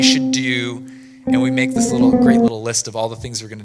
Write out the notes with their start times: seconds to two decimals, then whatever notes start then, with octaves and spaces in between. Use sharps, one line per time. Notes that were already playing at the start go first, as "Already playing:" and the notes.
Already playing: C4
1.27 C4
1.76 A#3
1.89 B3
2.01 C4
2.13 B3
2.26 A#3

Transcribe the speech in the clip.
should do, and we make this little great little list of all the things we're going to